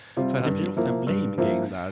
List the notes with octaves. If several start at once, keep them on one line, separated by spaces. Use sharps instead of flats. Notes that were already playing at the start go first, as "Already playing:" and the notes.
C3 G3 C4 F4
G2
F3 A#3 E4
G2
F3 A#3 E4